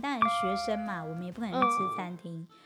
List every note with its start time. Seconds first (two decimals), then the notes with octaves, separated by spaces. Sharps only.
0.22 F5 D6
1.62 D6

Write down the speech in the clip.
当然学生嘛，我们也不可能去吃嗯餐厅。